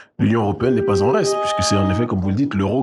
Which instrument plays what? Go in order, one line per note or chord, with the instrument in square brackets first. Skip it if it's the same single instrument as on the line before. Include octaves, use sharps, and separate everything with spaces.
[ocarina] G4
[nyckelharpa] D#5 G#5
[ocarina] D#4